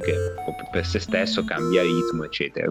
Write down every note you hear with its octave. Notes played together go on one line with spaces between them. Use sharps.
F#2 A4 C5
F#5
F2
A3
F4 A#4 E6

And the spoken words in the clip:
che più per se stesso cambia ritmo, eccetera.